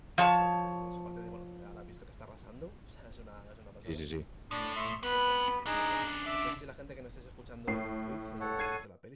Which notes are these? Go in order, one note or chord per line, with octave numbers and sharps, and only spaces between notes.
F3 C#5 A5
A2 D4
E5 C6 C#6
B3 C4 B4 B5
C#3 D4 D#4 G#4 A#5
E5 D6
A2 C7
A4 C#5 F#5
G#6 C7 D#7